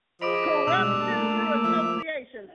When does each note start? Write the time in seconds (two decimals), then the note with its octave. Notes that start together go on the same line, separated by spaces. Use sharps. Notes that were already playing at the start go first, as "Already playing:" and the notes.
0.21 F3 G#4 D#5 B5 D6 D7 F7
0.67 B2 G3 G#3 D4 E6 F7
1.01 A3 A#3 A5
1.64 F3 E5